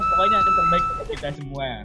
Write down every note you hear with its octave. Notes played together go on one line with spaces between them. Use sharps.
E6